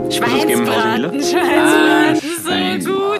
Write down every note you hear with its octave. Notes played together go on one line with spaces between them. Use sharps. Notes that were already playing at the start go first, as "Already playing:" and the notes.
Already playing: C3 D#3 G#3 C4 F4
F4
G#4
F4
F4
D#4
F4
G#4
F5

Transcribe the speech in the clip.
Schweinsbraten, Schweinsbraten, so mein gut.